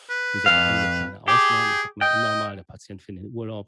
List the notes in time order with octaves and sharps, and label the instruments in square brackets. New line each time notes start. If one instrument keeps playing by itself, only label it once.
[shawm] B4
[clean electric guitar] F2 F5
[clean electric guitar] G4 [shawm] G#4
[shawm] D#5 [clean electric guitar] G5